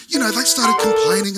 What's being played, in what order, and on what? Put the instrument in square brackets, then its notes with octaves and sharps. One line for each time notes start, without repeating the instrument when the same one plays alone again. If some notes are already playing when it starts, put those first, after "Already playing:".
[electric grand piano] E4 B4
[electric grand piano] G4 F#5 [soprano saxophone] C6
[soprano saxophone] A4 [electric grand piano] A#4 D5 A#5